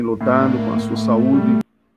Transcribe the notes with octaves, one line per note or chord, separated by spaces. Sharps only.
A2 A#3
D4
A2
A2
A2 A3
A2
G3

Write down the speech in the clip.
lutado com a sua saúde,